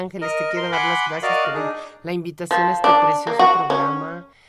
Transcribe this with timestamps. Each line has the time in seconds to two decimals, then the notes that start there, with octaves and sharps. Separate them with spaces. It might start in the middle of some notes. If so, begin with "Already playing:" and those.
0.21 A#4 D#5
0.57 A#4 C6
0.72 F#5 G#5 B5 C6 D6
1.23 F#4 A#4 D5 D#5 F5
1.54 D4 D#4 G#4
2.51 F3
2.84 D4
3.27 A#3
3.39 F#4
3.70 C#4